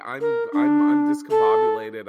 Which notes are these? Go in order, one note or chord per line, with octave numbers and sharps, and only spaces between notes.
A#4
D4
A4